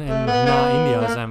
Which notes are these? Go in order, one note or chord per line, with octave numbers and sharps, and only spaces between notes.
A3
B3
B3
A#3